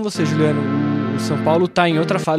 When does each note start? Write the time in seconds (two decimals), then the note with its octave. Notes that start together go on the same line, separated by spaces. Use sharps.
0.15 A2 F3 A3 C4
1.90 D#3 G3 A#3